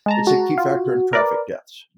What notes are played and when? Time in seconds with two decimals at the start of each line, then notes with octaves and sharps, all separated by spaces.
0.06 G#3 A5 A#5
0.27 F#4
0.58 F4
1.13 A#4 B4 D5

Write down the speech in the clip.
It's a key factor in traffic deaths.